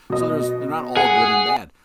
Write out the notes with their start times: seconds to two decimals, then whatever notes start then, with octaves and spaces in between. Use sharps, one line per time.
0.10 B2 D#5
0.97 G#4 F#5